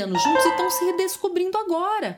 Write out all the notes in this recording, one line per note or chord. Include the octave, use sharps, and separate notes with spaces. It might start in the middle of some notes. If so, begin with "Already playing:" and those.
A#5
A5
C5
B5